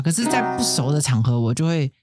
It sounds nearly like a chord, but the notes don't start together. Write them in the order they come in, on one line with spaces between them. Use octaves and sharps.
C3 D#4 F#3 G3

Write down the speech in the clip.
可是，在不熟的场合，我就会。